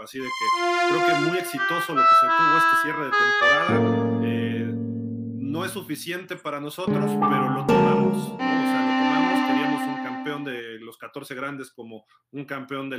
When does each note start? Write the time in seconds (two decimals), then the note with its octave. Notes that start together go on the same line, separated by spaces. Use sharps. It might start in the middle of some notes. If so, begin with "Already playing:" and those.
0.18 C6
0.51 F4
0.90 F5
1.59 G4
1.96 E5
2.29 E4
3.12 G#4
3.42 D5
3.69 A2 F#3 A3 A#3 C#4
6.87 D3 G#3
7.21 C#3 G4
7.69 C#2 D3 F#3 G#3 A#3 A#4 A5
8.40 C4 D4